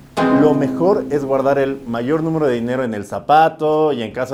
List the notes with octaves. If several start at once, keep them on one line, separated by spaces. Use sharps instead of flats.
B2 E3 G#3 C4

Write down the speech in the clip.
lo mejor es guardar el mayor número de dinero en el zapato y en caso